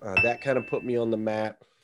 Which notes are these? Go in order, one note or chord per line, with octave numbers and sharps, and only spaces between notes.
E7